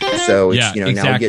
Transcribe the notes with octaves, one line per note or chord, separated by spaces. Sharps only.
G4
C5
D#4
F4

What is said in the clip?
So it's, yeah, you know, exactly.